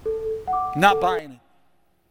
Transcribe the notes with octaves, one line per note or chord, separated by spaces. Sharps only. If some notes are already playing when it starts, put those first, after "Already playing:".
A4
F#5
D6
A4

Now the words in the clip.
Not buying it.